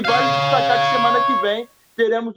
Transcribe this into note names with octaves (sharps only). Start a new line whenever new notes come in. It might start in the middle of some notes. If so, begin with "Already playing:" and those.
C#5 F5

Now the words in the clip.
vale destacar que semana que vem teremos